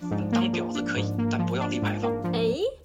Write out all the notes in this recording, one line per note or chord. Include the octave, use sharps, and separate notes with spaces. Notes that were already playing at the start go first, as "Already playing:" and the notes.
Already playing: F3 D4
G#2
A#3
F3
D4
G#2
A#3
F3
D4
G#2
A#3
F3